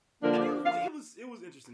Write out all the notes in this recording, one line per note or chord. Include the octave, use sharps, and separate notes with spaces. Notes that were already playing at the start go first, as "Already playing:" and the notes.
D3 F3 A#3 D4 A#4
D5
F5